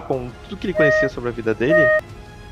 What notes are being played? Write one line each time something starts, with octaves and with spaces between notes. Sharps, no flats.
D#5
D#5